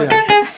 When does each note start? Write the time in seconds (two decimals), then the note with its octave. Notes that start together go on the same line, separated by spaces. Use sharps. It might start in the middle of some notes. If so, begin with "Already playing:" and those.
0.12 A4
0.30 G#4